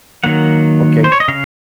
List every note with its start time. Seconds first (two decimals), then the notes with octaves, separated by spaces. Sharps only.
0.24 D#3 F#3 A#3 F#5
1.04 C5
1.12 C#5
1.20 D#5
1.28 C#3 F5